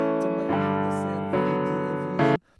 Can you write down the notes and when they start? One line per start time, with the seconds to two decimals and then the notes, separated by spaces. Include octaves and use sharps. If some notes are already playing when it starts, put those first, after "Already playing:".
Already playing: E3 A3 C#4
0.49 G2 D3 G3
1.33 D3 F#3 B3
2.19 C#3 E3 A3